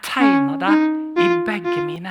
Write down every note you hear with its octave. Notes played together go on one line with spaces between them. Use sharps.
C#4
D#4
F4
F4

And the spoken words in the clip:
tegna deg i begge mine